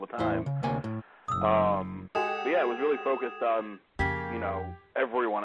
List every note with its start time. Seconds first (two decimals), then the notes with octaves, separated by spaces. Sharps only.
0.19 E2 A2 E4 C5
0.46 C#3
0.63 D2 C3 A#3 C#5 G#5
0.84 A2
1.28 F#1 D#6 E6
2.15 G#3 F#4 G4 A4 D#6 G#6 E7
3.99 F2 C#3 A#3 G4 G#6 B6